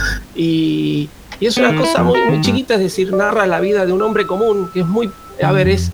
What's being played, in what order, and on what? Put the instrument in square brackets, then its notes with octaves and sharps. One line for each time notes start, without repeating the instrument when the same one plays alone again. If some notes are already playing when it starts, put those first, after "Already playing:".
[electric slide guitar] B3
D#3
E4
F2
A#4
D#3
G2
[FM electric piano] D5
E6
D3
F2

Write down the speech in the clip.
Y, y es una cosa muy, muy chiquita, es decir, narra la vida de un hombre común, que es muy, a ver, es...